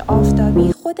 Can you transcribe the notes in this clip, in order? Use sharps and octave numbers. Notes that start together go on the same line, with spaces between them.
C#2
F3